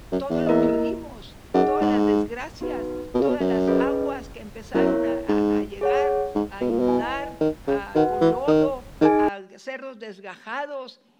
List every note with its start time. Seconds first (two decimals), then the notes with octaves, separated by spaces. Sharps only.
0.12 F#2
0.30 E2
0.47 A#3 E4 A#4 D#5
1.54 F#2 D#4 G#4 D#5 F#5
1.81 G#2
2.61 B3 D#4 F#4 B4
3.14 B2
3.21 C#3
3.28 B2
3.40 F#2
3.68 C#4 G#4 B4 D#5
4.74 F#2 B3 E4 A#4 C#5
5.28 G#2
5.81 G#4 C#5 F#5
6.35 G#2
6.61 B2
6.70 A#2
6.79 B2
6.88 E4 B4 D#5 G#5
7.40 D#3
7.67 C#3
7.95 D#3 F#4 B4 F#5
8.21 E3
8.47 D#3
9.01 D#3 D#4 G#4 D#5 G#5